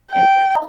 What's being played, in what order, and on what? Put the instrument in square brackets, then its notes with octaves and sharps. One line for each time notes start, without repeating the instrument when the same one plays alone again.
[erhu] G5